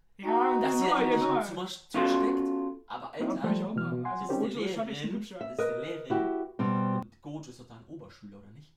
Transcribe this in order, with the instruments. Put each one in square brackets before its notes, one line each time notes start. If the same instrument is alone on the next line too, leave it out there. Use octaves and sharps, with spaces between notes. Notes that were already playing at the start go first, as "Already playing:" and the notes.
[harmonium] D#4 F#4
[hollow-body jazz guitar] B3 C#4 F4 F#4 A4 C5
[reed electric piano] A#3 C4 D#4 E4
F3 G3 A3 G4 A4 C5
B2 E3 F6
B2
F#5 G#5 C6
C4 C#4 D#4 G4 A#4 C5
[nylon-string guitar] E5
A#4 B4 D#5
E4 F#4 G4
B2 G3 C4